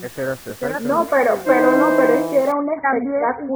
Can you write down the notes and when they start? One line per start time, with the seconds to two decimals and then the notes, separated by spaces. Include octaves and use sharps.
1.46 E3 D#4 C5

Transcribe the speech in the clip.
Era era. No, pero, pero no, pero es que era un También, y espectáculo.